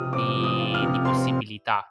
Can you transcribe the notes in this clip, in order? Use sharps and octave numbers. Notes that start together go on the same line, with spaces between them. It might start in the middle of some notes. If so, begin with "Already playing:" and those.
Already playing: C3 F3 C4 F4 D#6 F6
C4 D6
F3
D#6
F4
F6
C3
C4 C6